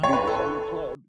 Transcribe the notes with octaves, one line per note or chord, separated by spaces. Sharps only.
C#5
B4
A4